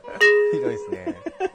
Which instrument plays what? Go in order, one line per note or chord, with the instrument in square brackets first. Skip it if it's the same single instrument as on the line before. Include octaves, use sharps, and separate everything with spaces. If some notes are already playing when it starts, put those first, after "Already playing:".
[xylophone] G#4 A#6 E7